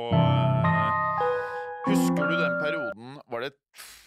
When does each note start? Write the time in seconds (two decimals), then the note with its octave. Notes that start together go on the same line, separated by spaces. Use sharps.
0.11 G2 C3 E3 E5 A5
0.64 D#5 A5 C6 D#6 A#6
1.18 B4 G#5
1.84 F3 C4 B5 C#6
2.18 D5 F6